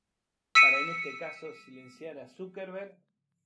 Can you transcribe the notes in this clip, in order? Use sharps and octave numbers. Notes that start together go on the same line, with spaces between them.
E6 B6 C#7 D#7 E7